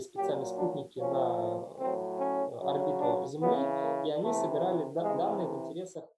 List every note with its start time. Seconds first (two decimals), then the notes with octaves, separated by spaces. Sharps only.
0.17 A#2 F#3 G4
0.58 D4
0.98 A#2 F3 C#4
1.79 A2 F#3 C4
2.19 C#4
2.60 C#3 F#3
3.00 D4
3.41 C#3 E3 B3
3.81 A#3
4.21 C3 E3 A3
5.02 C3 E3 G#3
5.42 A3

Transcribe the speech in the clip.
специально спутники на орбиту Земли, и они собирали данные в интересах,